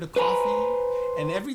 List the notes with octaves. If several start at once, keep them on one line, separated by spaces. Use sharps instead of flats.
B4 C5 G#5 A#5 B5